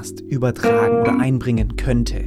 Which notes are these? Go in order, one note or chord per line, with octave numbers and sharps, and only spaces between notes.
A#3 B4 F5 A#6
B3 C#4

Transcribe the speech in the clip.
übertragen oder einbringen könnte.